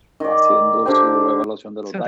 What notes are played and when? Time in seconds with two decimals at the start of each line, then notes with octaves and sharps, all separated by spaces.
0.20 D#3 D5
0.86 D3 G4 C5 G5